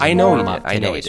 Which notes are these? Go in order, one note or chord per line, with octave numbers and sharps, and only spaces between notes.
A#3